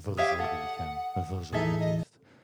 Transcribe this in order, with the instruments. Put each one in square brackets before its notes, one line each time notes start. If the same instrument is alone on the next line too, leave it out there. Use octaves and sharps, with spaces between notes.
[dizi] G4 [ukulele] C#5 E5 F5 [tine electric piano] D#6
[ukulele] A4 [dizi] F#5
[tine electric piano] A2 E3 [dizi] D#4 [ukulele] G#4 A4 E5
[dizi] D#5